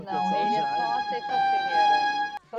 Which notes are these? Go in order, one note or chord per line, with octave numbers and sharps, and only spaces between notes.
G#5
G5
G#5